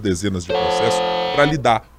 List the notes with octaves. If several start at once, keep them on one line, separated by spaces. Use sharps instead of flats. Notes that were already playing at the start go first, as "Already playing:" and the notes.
F3 A4 C5 C#5 F#5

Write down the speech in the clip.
dezenas de processos, para lidar.